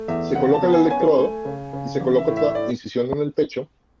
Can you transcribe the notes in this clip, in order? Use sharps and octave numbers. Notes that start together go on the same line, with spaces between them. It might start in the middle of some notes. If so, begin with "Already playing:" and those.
Already playing: A3
E2 E5
C#3 F#5
A5
B3
G#5
C#4 G#5
A3
C#3
C#3
A1
E5
A2
E5
A2 D5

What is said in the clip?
Se coloca el electrodo y se coloca otra incisión en el pecho